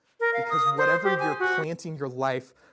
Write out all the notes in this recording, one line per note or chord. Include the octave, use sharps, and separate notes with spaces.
A#4
F5
D#6
C5
G4
G#5
F#4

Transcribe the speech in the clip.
Because whatever you're planting your life